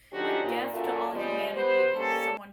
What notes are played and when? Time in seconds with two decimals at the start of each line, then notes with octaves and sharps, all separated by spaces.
0.13 D3 F3 C#4 D#4 F#4 G4
0.43 A#2
0.72 F#2 A#2 A3
1.12 C#3 F3 G3 G#3
1.54 B3 G4 B4 C5
1.96 G3 A#3 C#4 A4